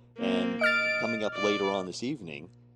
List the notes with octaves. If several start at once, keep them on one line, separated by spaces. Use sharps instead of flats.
A#3 C4
D#5 F6 A6 D7
D5